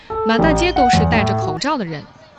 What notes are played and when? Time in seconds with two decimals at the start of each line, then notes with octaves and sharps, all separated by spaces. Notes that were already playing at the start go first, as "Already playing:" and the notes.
0.10 A4
0.39 A1
0.60 G7
0.76 F#5
0.93 E2
1.12 A2
1.42 F#4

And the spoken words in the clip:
满大街都是戴着口罩的人。